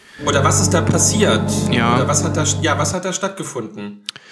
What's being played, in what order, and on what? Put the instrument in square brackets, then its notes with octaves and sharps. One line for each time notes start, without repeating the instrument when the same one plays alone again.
[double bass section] G1 D3 F3 G#3 A3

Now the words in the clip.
Oder was ist da passiert? Ja. Oder was hat da, ja, was hat da stattgefunden?